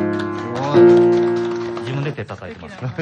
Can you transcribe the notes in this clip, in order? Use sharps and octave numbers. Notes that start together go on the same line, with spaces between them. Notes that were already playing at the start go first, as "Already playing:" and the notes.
Already playing: G#2 F3
A#2 F3